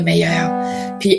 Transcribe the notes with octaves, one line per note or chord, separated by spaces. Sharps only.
G3 B3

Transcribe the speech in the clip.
meilleur. Puis,